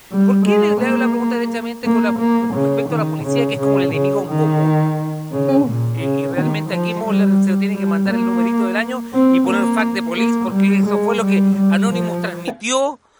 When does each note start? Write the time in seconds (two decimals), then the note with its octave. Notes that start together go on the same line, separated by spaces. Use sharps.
0.12 G3
0.46 G#3
0.81 A#3
1.85 A#3
2.19 A#3
2.54 C#3
2.89 D#3
3.24 C#3
3.58 C#3
3.93 C#3
4.28 D#3
5.31 C#3
5.66 A#2
6.00 C#3
6.36 D#3
6.70 F3
7.05 G3
7.74 G3
8.10 A#3
9.13 C4
9.48 A#3
10.17 A#3
10.51 G3
10.87 G#3
11.22 G3
11.56 G3
11.91 F3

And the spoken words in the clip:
¿Por qué le, hago la pregunta directamente con la, respecto a la policía, que es como el enemigo en común? Y, realmente aquí Moller se tiene que mandar el numerito del año y poner fact de police porque eso fue lo que Anonymous transmitió,